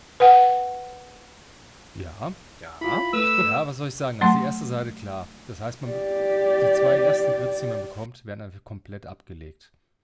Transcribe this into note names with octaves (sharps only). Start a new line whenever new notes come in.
B4 F#5
E4 F4 B5
A3 B4 E6
F#3 A3 C6
G4 D5